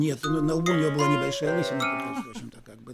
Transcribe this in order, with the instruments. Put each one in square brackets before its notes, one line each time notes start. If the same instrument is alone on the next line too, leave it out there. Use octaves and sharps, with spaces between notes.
[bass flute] F4 [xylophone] D#6 F#6
[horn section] G#3 C#4 [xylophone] D#6 C7 [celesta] A#6
[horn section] F4 [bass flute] C#5 [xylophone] B5 C6
[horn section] C3 [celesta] B4 G6
[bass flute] C#4 [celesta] D6 C#7 D#7 [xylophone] E6 F6